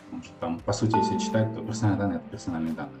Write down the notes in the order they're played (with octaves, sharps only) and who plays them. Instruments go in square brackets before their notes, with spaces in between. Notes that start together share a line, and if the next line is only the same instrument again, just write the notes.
[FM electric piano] G3 A3 [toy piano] A5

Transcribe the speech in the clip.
Потому что там, по сути, если читать, то персональные данные— это персональные данные.